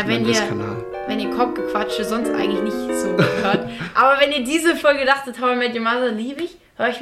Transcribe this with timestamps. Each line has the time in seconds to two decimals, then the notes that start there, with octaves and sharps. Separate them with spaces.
0.09 C#4
0.25 F4 A4
0.42 F4
0.59 A#4 C#5 F5
0.74 F#4
0.92 B4 D5 G5
1.08 C4
1.23 F4 A#4
1.40 D#4
1.57 F#4 B4
1.74 F#4
1.90 A#4 D#5
2.07 A3
2.22 D4 F#4 A4 D5
2.39 F4
2.55 G#4 C5
2.72 B3
2.89 E4 G#4 C5
3.06 G#4
3.22 B4 D5
3.37 A#3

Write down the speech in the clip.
Ja, wenn ihr, Kanal. wenn ihr Korbgequatsche sonst eigentlich nicht so hört. Aber wenn ihr diese Folge dachtet, How I Met Your Mother liebe ich, höre ich